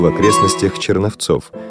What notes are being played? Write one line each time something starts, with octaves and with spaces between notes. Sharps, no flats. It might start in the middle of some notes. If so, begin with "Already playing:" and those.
Already playing: E3 F#3
C5
C#5